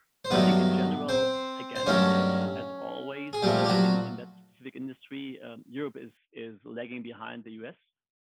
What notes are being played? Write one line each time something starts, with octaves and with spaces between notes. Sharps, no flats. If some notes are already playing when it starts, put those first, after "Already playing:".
C5
G2 D#3 F#3 A3 B3 B4
C4 C5
C5
G2 D#3 F#3 A3 C#4 C#5
G#4
A#2 F3 G3 A3 G4
G4
F#3 F#4